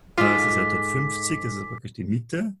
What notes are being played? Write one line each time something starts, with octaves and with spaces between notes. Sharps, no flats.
G#2 G#3 F4 A4 F5 D6 B6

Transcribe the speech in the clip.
äh, ist es halt 50, das ist praktisch die Mitte.